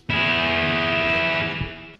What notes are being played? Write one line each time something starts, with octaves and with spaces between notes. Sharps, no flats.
E4 G#4